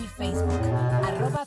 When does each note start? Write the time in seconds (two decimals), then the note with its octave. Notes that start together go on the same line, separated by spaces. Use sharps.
0.19 E2
0.32 F2
0.45 E2
0.58 A2
0.71 B2
0.91 B2
0.99 C3
1.19 D3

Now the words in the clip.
y Facebook, arroba